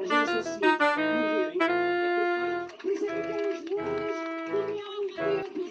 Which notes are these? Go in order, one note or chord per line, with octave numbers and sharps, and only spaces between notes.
D4
B2 F4
E2
E4
D#4
D4
A2 E3 D#4
E4
A2 E3 F4
E2 B2
F2 C#3 E3 E4
E2 C3 D#3 E4
A2 E3
E2 C#3 E3 E4